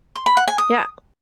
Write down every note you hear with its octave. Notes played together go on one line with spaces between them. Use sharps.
C6
B5
F#5
G#5
D#6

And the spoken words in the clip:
Ja,